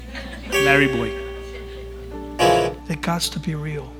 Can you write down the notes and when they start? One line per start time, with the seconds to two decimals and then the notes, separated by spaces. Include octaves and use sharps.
0.53 G4 C#5 G5
2.39 A#2 C#3 E3 F3 G#3 E4